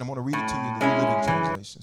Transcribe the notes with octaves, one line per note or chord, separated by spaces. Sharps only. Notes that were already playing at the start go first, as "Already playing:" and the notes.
A2
G#3 C#4 E4
E3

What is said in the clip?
I'm going to read it to you in the New Living Translation.